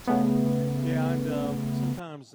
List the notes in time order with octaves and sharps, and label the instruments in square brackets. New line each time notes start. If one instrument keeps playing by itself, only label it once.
[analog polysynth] C#3 A3 B3